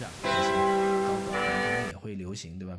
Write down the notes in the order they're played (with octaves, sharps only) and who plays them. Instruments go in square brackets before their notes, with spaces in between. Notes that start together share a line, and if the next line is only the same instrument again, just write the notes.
[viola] G3 [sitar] C4 E4 B4
[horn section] D3 B3 D5